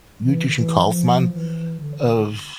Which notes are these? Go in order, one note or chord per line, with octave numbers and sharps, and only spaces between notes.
E3
D3
E3
F3
E3
D3